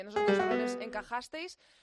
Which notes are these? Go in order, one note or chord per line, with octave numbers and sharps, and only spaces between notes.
G#4
G3
F#4
B3